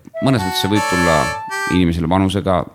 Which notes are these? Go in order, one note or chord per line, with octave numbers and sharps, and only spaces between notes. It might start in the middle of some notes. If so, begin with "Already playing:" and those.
E5
F#4 A5
A4 C#5 D5
G4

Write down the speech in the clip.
mõnes mõttes see võib tulla inimesele vanusega,